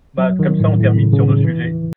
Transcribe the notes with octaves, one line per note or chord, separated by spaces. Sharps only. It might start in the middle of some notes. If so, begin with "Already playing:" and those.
F#3
D#3
A2
A2
C#3
C#3
E3